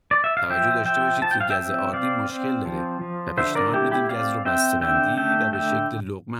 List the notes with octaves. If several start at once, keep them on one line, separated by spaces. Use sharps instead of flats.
D5
E5
F5
F3 E5 G5
F3 E5 G5
F3 A5
G5
F5
E5 G5
C4
C4 D5 F5
C4
F3
F3
D3 C5 E5
A#4 D5
A3 E4 G4
E4 G4
C4 D5 F5
C4 E5 G5
D3 E5 G5
A3 E5 G5
D3 E5 G5